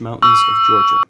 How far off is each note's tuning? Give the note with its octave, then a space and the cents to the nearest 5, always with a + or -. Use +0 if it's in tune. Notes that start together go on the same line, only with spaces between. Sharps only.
C#6 +25 E6 +20